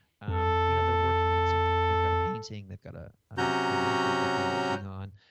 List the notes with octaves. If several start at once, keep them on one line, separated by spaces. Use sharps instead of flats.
F2 A4
C3 F#3 C#4 F#4 A#5 G6